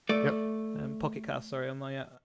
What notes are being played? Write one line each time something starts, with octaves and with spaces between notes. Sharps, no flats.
A3 D5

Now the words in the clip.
Yep. um, Pocket Cast, sorry, on my uh,